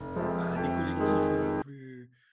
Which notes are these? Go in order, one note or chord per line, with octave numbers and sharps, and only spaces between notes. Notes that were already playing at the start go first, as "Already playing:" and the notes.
Already playing: F1
F2 C3 F3 G#3
F2
D#3 G#3